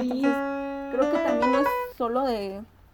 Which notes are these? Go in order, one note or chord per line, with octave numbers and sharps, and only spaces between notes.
C#4
D4
E4
D4
B4
C#5
B4